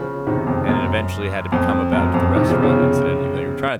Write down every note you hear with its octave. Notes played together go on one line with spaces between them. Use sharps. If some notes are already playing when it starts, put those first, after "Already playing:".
Already playing: C#3 F3
C3 D#3
F2
F#2
F2
F#2
F2
C3 D#3
C#3 F3
C#3 F3